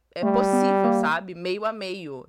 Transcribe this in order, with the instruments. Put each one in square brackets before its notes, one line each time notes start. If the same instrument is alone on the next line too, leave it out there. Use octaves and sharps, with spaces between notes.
[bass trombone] G3 [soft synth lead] A3
[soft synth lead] B3
A#3